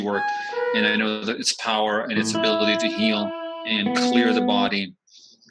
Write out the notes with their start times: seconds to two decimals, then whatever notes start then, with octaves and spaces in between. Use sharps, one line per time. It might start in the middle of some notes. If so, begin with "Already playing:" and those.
0.13 G#5
0.52 A#4 B4
2.16 A2
2.35 E4
3.86 B3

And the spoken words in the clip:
work, and I know that its power and its ability to heal and clear the body,